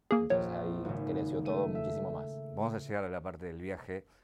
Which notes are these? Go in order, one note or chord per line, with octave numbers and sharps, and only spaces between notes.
A#3 G#4
A#1 C#5
G#1 C#3
A3 D#7
E5